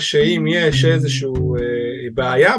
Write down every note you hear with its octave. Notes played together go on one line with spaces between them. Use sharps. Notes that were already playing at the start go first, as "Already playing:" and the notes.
A3
C3 C#4
F#2 D3
C#4
F3